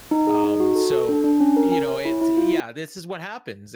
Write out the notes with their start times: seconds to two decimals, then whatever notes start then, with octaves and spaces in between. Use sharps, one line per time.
0.11 D#4
0.27 G#4
0.44 D#4
0.60 F#4
0.75 A4
0.92 A4
1.09 D4
1.24 D4
1.40 C#4
1.57 A#4
1.72 G#5
1.88 C#5
2.05 E4
2.21 E4
2.37 F4